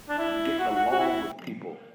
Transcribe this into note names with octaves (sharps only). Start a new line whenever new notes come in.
D4
E4
F#4
F#4
F#4
E4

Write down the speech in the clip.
getting along with people